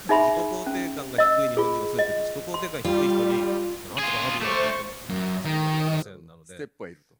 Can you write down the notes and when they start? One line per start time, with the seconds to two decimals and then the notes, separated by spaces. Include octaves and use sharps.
0.09 D#4 G#4 E5 B5 C6
0.66 C#4
1.18 D#5 E6
1.57 F4 G#4
1.99 D#5
2.54 C6
2.85 G3 F4
3.99 F4 G#4
4.43 A3 C5 D5 C#6
5.09 F#2
5.44 D#3